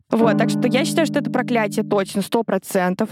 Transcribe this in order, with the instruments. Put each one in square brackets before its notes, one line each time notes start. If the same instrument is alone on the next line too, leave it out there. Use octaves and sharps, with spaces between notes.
[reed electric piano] D#3 G#3 D4